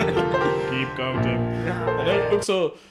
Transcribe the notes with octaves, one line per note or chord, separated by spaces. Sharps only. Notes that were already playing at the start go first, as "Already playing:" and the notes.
Already playing: F1 F2 D3 G4 A4 A#4
F4 A4
C5
G4 A#4
A#1 A#2 F3
A#4
A4 C5
A#4 D5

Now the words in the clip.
Keep counting. ja, En dan ook zo